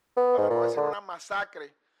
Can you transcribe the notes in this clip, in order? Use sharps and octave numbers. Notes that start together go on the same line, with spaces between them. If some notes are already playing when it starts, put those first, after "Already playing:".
B3
G#2
A#2
D3